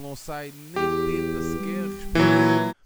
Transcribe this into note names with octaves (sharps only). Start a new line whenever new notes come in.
E2 G4
G3
A#2 E3 F#3